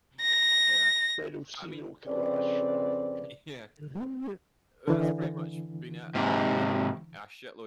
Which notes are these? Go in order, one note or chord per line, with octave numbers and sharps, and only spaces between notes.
A#6
F2 C#3 C4 B4 D5
D3 E3
G#2 C3